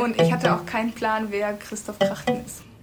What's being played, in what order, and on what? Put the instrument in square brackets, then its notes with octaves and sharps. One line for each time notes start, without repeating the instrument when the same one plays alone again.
[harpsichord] E3
F3
G3
B3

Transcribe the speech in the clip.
Und ich hatte auch keinen Plan, wer Christoph Krachten ist.